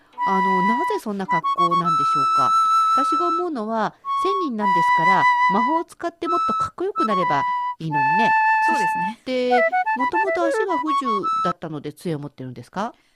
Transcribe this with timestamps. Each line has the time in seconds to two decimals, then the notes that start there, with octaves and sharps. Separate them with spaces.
0.19 B5
1.29 B5
1.44 C#6
1.57 C#6
1.71 C#6
1.85 E6
4.06 C#6
4.61 B5
6.26 E6
6.96 E6
7.10 C#6
7.23 B5
7.92 A5
9.51 F#5
9.58 E5
9.72 F#5
9.86 A5
9.99 B5
10.13 A5
10.26 E5
10.41 C#5
10.54 A4
10.69 B5
10.87 C#6
11.05 C#6
11.23 E6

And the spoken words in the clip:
えあの、なぜそんな格好なんでしょうか？私が思うのは、千人なんですから、魔法を使ってもっとかっこよくなればいいのにね。そうですね。で、もともと足が不自由だったので杖を持ってるんですか？